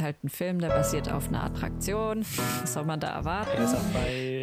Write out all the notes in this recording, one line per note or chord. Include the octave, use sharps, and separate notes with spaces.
E1 C#5 E5
B2
F#2
F3 D4 C#5
G4 D#5 E5
G#2 F3 G#3 A3
G#1 C3 D#3